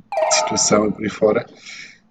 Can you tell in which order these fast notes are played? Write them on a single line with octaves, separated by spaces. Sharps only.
G5 D#5 A5 F5 D#6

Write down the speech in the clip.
de situação e por aí fora.